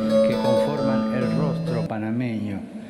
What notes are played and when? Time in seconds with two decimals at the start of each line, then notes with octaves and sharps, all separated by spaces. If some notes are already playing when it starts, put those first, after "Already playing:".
Already playing: A2
0.10 C#5
0.32 A3 B4
0.44 C#5
0.57 B4
0.77 A2
1.22 E3
1.67 E3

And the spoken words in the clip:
que conforman el rostro panameño